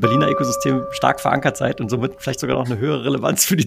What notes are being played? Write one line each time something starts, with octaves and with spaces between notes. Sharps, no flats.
C#5 D6